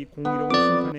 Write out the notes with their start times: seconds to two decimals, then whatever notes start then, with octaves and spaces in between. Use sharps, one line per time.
0.25 B3
0.50 F2 D5 D6